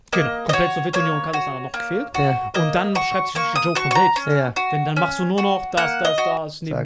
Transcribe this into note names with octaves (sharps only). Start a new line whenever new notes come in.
A#3 D#5
D#5
F#4 C#5
A#3 C#5
F#4
A#3
F#4
A#3 D#5
F#4 C#6
A#3 C#6
D#6
F#4 C#6
C#6
A#5
C#4
F#4
C#4
F#4
A#3 F#5
D#5
F#4